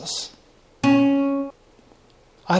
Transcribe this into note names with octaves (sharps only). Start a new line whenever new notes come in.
C#4